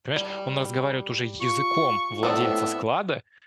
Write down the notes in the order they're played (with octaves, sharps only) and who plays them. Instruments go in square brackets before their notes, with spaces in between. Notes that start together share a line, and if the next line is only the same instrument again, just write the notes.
[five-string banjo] G3
[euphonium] F4 [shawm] C#6
[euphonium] A2 [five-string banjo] B3 C4 D5 [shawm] E5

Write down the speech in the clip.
понимаешь, он разговаривает уже языком владельца склада,